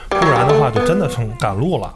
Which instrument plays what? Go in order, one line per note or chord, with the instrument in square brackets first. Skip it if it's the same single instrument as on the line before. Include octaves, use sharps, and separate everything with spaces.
[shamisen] G3
F#3
G3
A3
B3